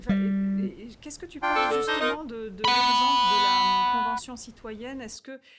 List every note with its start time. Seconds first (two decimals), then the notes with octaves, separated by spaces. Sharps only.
0.09 G3
1.42 D4 F4 G5
1.56 C4 A4
1.70 D3 A4
1.88 D4 D#4 C5
2.01 D#4 F4 A#4
2.65 F#5 B5